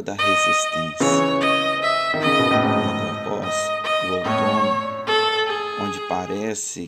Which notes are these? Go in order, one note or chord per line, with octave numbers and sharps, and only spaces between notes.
D#5
C#3 E3 C#5
D#5
E5
D#3
C#3 D#5
B2
A2
G#2 D#5
D#5
D#5
A2 C#5
A4
G#4